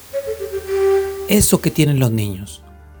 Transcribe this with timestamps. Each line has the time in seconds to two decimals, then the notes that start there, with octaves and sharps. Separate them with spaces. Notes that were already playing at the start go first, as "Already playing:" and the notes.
0.13 C#5
0.27 A4
0.39 G4
0.52 G4
0.65 G4